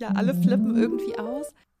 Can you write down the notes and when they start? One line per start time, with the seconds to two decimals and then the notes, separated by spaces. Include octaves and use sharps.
0.08 G3
0.26 F3
0.43 G3
0.59 A3
0.71 A#3
0.81 E4
0.92 G4
1.10 A#4
1.26 D5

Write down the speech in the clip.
Ja, alle flippen irgendwie aus.